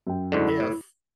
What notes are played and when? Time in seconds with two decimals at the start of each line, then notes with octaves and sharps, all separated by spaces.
0.07 F#2 G5
0.32 D2 G#2 D3 E4
0.60 A2